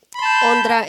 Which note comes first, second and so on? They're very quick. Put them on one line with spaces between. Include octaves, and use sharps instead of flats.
B5 C6 A5 G6